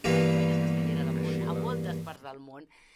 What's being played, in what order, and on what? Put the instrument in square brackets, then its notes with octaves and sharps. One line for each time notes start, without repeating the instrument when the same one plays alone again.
[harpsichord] E2 G2 A#3 B3